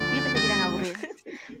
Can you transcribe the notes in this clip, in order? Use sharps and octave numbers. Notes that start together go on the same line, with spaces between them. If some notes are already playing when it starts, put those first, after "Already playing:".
Already playing: D2 D3 F3 D5
D#2 D#3 G#3 C4 G4 D#5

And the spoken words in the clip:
Yo pensé que eran aburridos.